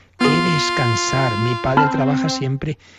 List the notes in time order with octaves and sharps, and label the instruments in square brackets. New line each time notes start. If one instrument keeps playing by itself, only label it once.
[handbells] B3 G#4 [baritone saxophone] F4
[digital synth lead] C4 [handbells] A5 B5 F6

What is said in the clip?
que descansar. Mi Padre trabaja siempre